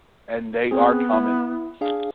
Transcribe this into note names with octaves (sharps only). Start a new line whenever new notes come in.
B3 C4 G#4
E4
D4 G#4 F5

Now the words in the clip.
and they are coming.